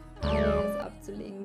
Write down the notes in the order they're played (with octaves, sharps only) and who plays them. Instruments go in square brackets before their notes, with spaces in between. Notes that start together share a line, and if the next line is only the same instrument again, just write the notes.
[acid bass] D2 [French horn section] F#3 G#3 [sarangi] D5